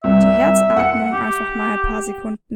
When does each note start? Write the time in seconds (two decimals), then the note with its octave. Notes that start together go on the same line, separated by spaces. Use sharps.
0.04 C2 E5
0.76 F#5 C#7
1.13 G4